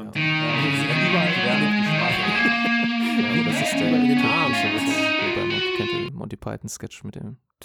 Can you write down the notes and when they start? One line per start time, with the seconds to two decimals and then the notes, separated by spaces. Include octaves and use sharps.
0.16 D#3
0.48 B2
0.53 C#3
0.89 D#3
1.07 F3
1.26 F#3
1.43 G#3
1.86 D#3
1.98 F3
2.10 F#3
2.22 G#3
2.35 A#3
3.58 F4
3.65 D#4
3.73 C#4
3.80 B3
4.17 C#4
4.53 F4
4.65 D#4
4.78 C#4
4.90 D#4
5.19 F#4
5.26 F4
5.50 F#4
5.75 F4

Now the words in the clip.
Und ja, oder liegen sie sich überall in den- auf die Straße oder sowas. Ja, liegen oder sich ist der überall in den Armen und Witz, so. wie bei Monty, kennt ihr den Monty Python Sketch mit dem